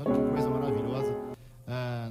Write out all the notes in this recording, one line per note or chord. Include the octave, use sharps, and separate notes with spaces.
C#2 B2 G#3 C#5
A4
G#4
G#4